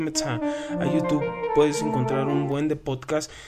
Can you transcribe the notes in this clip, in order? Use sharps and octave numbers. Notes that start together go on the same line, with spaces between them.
D#4
D4
F3 D4
D4
C5
A#4
A#4
A4
A3 A#4
A4
A4
G4
F4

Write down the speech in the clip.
metes a, YouTube puedes encontrar un buen de podcast